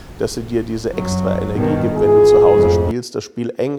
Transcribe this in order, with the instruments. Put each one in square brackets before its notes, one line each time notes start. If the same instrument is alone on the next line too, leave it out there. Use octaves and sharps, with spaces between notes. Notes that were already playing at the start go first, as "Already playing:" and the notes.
[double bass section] F#2 F#3
G2 B2 D#3
[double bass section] G#2 [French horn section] E3 F4 G#4
[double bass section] F2 A2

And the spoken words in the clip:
dass sie dir diese extra Energie gibt, wenn du zu Hause spielst, das Spiel eng